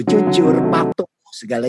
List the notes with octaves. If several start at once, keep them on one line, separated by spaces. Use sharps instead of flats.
D3 F#3
D3 F#3
C3 D#3
F#3 A3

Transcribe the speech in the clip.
Jujur, patuh segala.